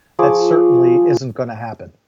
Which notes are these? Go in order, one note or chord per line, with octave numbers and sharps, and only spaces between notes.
F3 G#4 C#6 D6